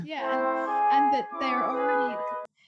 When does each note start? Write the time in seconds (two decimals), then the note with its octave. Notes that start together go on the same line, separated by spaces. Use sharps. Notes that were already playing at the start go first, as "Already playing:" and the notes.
0.19 A3 C4 E4 C5 G5
0.67 G#4 D5 G#5
1.33 C4 C#4 E4 D6
1.72 G#4 B4
2.08 B4 D#5